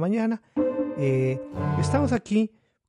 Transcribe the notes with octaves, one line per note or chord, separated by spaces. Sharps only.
D4 D#4 C5
F#2 D3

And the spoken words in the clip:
mañana. Eh, estamos aquí,